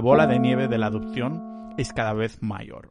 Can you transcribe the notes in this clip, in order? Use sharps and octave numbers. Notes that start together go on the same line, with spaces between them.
A3 F#4 F5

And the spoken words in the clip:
bola de nieve de la adopción es cada vez mayor.